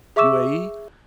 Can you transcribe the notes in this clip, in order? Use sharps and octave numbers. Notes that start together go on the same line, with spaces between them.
G#4 E5 C#6 D6 E6 E7